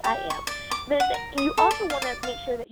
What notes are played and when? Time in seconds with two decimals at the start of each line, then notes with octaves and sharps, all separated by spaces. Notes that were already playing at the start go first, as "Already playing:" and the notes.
0.04 G4
0.30 C#6
0.47 D5
0.71 D6
1.00 F#5
1.14 A#4
1.38 D#6
1.58 A4
1.71 D5
1.90 F5
2.02 D5
2.23 F5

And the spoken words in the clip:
I am, then you also want to make sure that